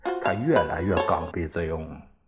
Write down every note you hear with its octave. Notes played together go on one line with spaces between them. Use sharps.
F4 F#4 C5
F5
B4
A4 C5 C#5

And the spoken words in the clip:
他越来越刚愎自用。